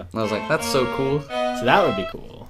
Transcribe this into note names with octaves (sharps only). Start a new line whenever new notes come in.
A3 C5
A#3 C#5
B3 D#5
C4 E5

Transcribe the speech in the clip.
and I was like that's so cool So that would be cool.